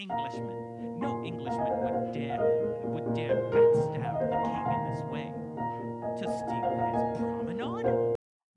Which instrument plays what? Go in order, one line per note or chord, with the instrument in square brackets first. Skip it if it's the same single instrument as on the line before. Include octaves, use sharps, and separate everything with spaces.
[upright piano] A#2 F5 A#5
A#2
A#3
A#3
A#2 G#5 C6
A#2
A#3 F5 A#5
D#5 G#5
A#3 C5 F5
C5 F5
A#2 C5 F5
A#2
F5
G#3 A#4 D#5
G#3
A#2
A#2
G#3 C5
G#3 A#4
D#3
D#3
F5
D#5
A#3 C5
F5 A#5
A#3 G#5 C6
G#5 C6
D#3 F5 A#5
D#3
A#3
A#3
A#2 F5 A#5
A#2
A#3 D#5 G#5
A#3 D#5 G#5
G#5
A#2 F5 A#5
C5 F5
A#2
F5 A#5
A#3 D#5 G#5
A#3
A#3
A#2
A#2 C5 F5